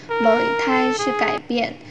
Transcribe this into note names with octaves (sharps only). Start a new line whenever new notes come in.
A#4
A4
G#4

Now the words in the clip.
内胎是改变。